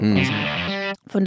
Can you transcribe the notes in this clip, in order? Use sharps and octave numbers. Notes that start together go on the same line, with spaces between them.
C3
G#2 D3
D2 D3
F2
G3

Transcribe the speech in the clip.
raus. Von